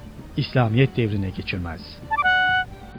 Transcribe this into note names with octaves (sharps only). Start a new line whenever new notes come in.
A5
D6
F#5